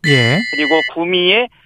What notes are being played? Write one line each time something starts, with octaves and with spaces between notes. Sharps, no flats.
A6 B6 C7 F#7